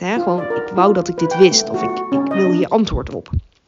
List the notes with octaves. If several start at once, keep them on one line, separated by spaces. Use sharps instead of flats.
F4
D5
A#4
F4
B4
G5
A3
F#4
F#4
C#4
D#5
D4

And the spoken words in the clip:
Hè? Gewoon, ik wou dat ik dit wist of ik, ik wil hier antwoord op.